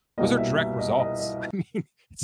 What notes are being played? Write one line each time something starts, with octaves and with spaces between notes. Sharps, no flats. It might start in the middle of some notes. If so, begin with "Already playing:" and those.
C2 B2 G3 A#3 D#5
E5
E5
D#5
D#5
D#5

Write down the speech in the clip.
Those are direct results. I mean,